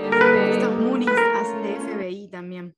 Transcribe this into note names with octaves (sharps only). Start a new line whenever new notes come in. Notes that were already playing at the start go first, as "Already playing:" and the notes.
Already playing: D3 G3 A#3 D#4 G4
A#4
B4
B4
A3 C#4 F4 A#4